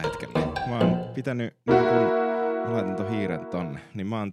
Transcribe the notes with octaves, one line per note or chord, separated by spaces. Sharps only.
A#4
D#2
G5
A#1
A#3 E4 F#4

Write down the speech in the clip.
hetkellä. Mä oon pitänyt niin kun, mä laitan ton hiiren tonne, niin mä oon